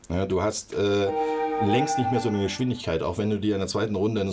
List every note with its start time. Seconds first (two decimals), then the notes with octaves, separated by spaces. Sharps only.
1.05 D#4 A#4 G5
1.75 D4